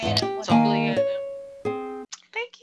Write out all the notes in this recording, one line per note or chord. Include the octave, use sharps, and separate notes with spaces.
E2 G#2
G4
D#3 A#3 G#5
C#5
C4 G#4